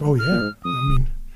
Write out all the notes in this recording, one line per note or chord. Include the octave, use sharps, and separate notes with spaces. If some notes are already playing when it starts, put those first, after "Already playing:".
F6
A#2
G#2
F2 D#6